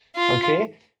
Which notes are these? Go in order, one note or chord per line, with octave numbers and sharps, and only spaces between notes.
F4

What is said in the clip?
Okay?